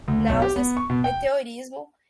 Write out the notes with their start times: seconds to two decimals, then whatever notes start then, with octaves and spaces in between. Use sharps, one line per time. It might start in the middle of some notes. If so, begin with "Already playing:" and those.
0.08 D2
0.29 B1
0.42 G4
0.56 B3
0.77 C#6
0.90 B2
1.04 G5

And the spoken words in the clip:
náuseas, meteorismo,